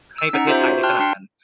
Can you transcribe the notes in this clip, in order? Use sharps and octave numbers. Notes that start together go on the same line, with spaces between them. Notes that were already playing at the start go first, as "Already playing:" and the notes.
E6
C#4 D#4 F#5 A#5
F4 G4 C5 E5 G6
F#4
G5 A5 C6 F6 F#6
D4 G5 A5 C6 C7 C#7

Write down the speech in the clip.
ให้ประเทศไทยได้ขนาดนั้น